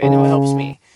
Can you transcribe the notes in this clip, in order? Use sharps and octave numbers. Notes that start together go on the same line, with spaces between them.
C#3